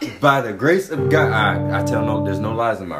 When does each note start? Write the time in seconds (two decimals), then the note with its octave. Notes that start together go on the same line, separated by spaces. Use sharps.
0.97 G2 C#3 G4 A#4
1.37 D4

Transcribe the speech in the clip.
By, by the grace of God, I, I tell no, there's no lies in my